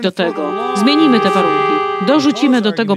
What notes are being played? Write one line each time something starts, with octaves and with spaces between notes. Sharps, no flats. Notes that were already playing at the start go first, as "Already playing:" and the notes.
G4 G#4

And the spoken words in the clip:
do tego. Zmienimy te warunki. Dorzucimy do tego